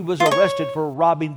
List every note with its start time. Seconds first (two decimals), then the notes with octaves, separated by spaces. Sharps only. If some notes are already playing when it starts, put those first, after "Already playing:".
0.20 F4
0.26 D#5
0.31 C#5